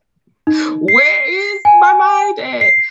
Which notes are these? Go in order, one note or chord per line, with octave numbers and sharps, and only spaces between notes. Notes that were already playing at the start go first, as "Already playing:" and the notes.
D#4
C7
G#5
C7